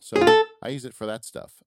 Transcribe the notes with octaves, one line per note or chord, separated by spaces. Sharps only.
G#4
F4
A4